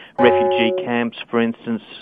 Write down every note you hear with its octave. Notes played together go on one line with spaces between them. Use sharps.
F#4 C#5 G#5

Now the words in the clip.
refugee camps, for instance,